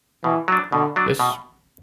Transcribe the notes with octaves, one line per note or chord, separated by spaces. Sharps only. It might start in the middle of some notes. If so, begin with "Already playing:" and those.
B2 E3
F#3 D4
B2 D3
F#3 D4
B2